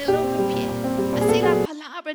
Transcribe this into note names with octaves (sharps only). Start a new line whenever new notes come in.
A#2 G4
C4
G3
A#2
A#2
C4
G3
A#2
G#4
B3 A4
F#3 G#4